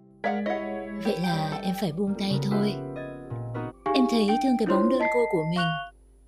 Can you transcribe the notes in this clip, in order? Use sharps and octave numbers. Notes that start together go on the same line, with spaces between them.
G#3 A#4 D5 F5 F#5 G#6 B6
E4 C#5 D#5 F#5
G4
G5
A4
G3 A#3
C#3 B3 A#4
F4 G4 B4 E5 F#5 G5
D#5 G#6 A6
A#2
B3 C4 D#4 F#4 A#4 B4
D#4 G4 G#4 F5 G#5 C#6
D4 G5 D7
D4 E4 F4 C5 C#5 C6
D#5 A5 B6 C7
F5 C#6 F#6 F7 G7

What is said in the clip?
Vậy là em phải buông tay thôi. Em thấy thương cái bóng đơn côi của mình,